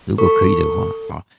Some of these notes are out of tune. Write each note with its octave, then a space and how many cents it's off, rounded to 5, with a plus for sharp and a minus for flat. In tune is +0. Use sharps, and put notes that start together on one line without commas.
A4 +25 C#6 +0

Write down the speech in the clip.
如果可以的话，啊，